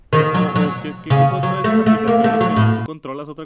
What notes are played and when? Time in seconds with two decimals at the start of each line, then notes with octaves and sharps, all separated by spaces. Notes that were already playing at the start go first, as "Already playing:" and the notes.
0.13 D#3
0.34 F#3
0.56 F#3
1.10 C#3
1.43 F#3
1.64 A3
1.86 A3
2.08 A#3
2.24 A3
2.41 F#3
2.56 A2